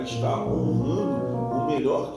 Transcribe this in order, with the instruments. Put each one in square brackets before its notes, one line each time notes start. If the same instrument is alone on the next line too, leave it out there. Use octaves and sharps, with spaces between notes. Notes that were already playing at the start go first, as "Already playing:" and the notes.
Already playing: [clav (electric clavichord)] F4
A#2
G#3
B1
A#2
C#4
C#4 C#5
B2
A#3
F4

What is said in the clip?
está honrando com o melhor